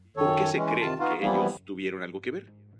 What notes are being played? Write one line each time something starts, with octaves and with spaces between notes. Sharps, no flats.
F#2 D#3 A4 C#5
E3 G#3 C#4
C3 D#3 F4 A5
B3 D#4 F4 F#4 F5
E3 F3 G3 A#3 B3 E4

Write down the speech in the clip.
por qué se cree que ellos tuvieron algo que ver?